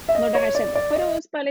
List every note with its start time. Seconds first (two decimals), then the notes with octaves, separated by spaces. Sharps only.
0.09 E5
0.15 D#5
0.35 C#5
0.55 D5
0.75 D5
0.96 D#5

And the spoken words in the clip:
når det her skjedde. For å spare